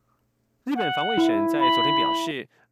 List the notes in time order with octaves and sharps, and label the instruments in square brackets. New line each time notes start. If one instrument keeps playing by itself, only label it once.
[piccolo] F#5
[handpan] E4
[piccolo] B5